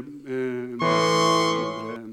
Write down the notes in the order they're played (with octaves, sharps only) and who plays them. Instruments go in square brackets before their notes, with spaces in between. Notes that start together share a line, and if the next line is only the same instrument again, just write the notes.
[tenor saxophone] A2 [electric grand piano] E3 [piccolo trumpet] C6 [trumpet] C#6